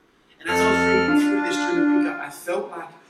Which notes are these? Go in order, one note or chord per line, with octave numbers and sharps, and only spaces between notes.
F2 A4 F6
D4 F4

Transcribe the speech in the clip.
And as I was reading through this during the week, I felt like